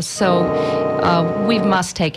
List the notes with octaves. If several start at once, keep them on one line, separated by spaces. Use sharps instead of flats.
F#2 B2 D3 D#3 G#3 D#5